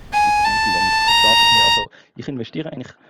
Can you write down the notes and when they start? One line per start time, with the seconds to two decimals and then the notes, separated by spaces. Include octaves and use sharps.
0.13 G#5
0.45 A5
1.08 A#5